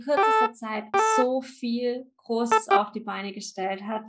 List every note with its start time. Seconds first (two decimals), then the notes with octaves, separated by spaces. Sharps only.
0.17 G4
0.23 A4
0.94 G4
0.99 A4
2.52 A4
2.71 G4